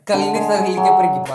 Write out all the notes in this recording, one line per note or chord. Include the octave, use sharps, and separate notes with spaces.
D3
G#3
G#3
F#3